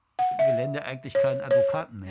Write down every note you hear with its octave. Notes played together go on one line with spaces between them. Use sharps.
F#5
E5
C#5
C#5